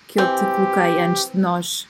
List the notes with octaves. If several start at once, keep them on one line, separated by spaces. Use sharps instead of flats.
E3 C4 G4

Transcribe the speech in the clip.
que eu te coloquei antes de nós